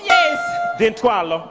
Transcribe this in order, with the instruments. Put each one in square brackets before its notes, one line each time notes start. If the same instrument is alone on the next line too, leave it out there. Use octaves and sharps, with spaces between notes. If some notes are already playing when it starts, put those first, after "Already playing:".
[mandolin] F5